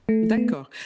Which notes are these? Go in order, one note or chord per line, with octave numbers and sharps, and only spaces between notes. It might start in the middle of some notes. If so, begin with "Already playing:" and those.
A3
B3